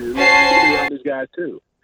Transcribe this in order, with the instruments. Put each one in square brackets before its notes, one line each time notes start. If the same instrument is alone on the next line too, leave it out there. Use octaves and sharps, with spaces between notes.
[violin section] C#4 F#4 C5 A5 C7